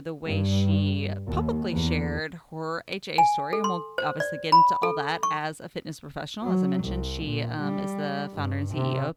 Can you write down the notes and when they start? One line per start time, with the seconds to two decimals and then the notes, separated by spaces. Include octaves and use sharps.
0.24 G2
1.26 D#2
1.72 E2
3.18 G#5
3.53 A4
3.64 C6
3.98 C5
4.20 D5
4.52 B5
4.83 A4
5.23 C#6
6.43 F#3
6.83 C2
7.24 A#2
7.60 G3
8.33 G2
8.73 C3